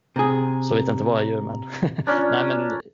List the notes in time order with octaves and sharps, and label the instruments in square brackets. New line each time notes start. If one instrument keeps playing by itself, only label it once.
[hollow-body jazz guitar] C3 G#4 [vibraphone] A#5
[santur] C#4 D4 [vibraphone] F4 D5 A#5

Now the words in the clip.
så vet jag inte vad jag gör. Men, nej, men